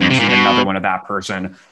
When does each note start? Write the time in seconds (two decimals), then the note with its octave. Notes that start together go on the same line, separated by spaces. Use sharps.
0.01 F2
0.10 C3
0.19 A#2
0.29 B2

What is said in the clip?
We just need another one of that person.